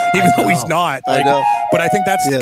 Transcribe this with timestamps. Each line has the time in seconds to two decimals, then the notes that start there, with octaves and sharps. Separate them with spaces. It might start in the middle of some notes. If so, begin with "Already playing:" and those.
Already playing: F5
1.04 F#5
1.11 F5
1.21 G#5
1.32 A#5
1.43 G#5
1.54 F5
1.69 D#5
1.83 F#5